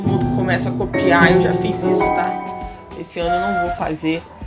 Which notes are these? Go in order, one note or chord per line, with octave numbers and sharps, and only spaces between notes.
D#1 B2 G5
F#2 C#3 D#4 C#5 A#6 C#7
D#1 F3 F#4 G5
F#3 D4 E4 F#4 G#4
D#5 F#5 G5 B5 C#7
F5